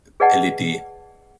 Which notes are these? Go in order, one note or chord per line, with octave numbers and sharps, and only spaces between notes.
G#4 B4 D5 D#5 F#5 A5